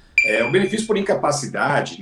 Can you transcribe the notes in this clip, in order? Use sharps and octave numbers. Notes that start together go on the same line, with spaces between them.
D7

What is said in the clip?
É, o benefício por incapacidade,